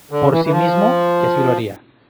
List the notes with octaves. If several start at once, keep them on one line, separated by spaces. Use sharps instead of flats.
D3
E3
E3
F3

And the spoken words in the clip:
por sí mismo que así lo haría